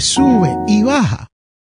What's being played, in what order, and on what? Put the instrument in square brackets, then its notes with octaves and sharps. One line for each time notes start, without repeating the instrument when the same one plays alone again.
[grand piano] F2 D#3 F#3 A#3 F#5 A#5